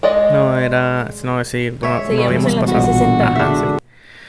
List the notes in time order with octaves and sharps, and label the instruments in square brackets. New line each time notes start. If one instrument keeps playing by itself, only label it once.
[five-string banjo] G#3 D5 D#5
[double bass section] D3 G#3 [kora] C#5 E5
[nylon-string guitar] B2 E3 G3
[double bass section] A#1 D3 [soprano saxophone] F#4
[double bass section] D3 [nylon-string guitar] G#3 G#4 [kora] D4 E5